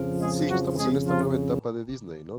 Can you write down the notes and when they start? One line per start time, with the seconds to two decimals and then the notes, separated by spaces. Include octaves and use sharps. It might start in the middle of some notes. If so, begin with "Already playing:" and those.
Already playing: F2 C#3 F3
0.20 G#3 G#4
0.49 F#3 F#4
0.78 G#3 G#4
1.06 F3 F4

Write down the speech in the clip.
De hecho, estamos en esta nueva etapa de Disney, ¿no?